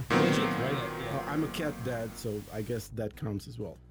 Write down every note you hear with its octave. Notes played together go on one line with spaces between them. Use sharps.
A#2 D#3 F#3 B3 C4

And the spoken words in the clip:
legit, right? Yeah. Yeah. Uh, I'm a cat dad, so I guess that counts as well.